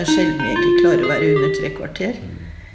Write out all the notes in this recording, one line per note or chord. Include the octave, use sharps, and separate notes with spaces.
D#4
D#4
F4
G#4
G4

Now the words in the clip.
er sjelden vi egentlig klarer å være under tre kvarter.